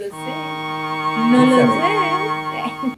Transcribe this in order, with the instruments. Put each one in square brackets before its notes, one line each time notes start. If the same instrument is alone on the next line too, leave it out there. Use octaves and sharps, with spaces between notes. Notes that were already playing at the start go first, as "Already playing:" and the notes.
[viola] D#3 C#6